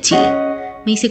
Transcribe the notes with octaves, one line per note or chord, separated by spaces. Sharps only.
C#4 G#4 D#5 F#5